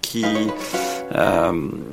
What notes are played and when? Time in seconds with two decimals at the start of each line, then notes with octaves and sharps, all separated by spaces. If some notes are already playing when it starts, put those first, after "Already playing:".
0.23 D#4 G#4 B4 F5
0.35 C#5
0.49 B4
0.60 C#5
0.73 C#4 F#4 B4 F5
1.23 D#4 A#4